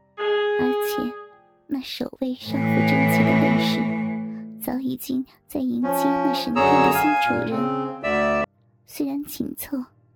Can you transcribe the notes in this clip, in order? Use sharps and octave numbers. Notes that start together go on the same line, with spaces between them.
G#4
A2 E3
F3 C#4
F#2 D3 G#4 C#5 A#5 E6
F5 G#5
A#2
C#3 C4
D2 D3 D5 E5 E6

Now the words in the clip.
而且那守卫少妇贞洁的卫士，早已经在迎接那神殿的新主人。虽然紧凑，